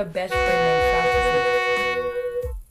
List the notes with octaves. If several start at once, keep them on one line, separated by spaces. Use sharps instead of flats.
F#4 B4